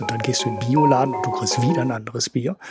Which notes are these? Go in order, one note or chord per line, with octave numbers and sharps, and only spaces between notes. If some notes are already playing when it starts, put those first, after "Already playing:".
A#4 G#5
C#5
F#4 G#5
C#5
C#5 A#5
F#4
F#4 F#5
F#4
B4 G#5
E4